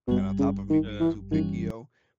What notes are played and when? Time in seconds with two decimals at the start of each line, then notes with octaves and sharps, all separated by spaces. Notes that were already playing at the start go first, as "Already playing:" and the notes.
0.08 G#1 G2 B2 G3
0.39 C#3
0.70 D#3
1.00 E3
1.31 G1 G2 D#3 E3 G3 C#4